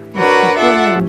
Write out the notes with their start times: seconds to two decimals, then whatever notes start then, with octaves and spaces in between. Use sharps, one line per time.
0.16 D4 F#4 A#4 B4 C#5 F#5
0.58 F4 A4 D5 E5 F#5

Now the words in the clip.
Meskipun yang